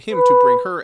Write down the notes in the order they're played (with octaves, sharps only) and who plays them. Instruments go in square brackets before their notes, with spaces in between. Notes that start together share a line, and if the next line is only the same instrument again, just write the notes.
[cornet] B4